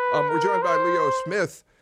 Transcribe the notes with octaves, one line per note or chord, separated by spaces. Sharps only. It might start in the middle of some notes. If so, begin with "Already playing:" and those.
Already playing: B4
A#4
C5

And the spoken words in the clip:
Um, we're joined by Leo Smith